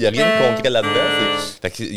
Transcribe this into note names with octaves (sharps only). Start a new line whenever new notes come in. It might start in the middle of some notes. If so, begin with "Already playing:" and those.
A3
G#2 D3 D4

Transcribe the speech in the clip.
n'y a rien de concret là-dedans. Il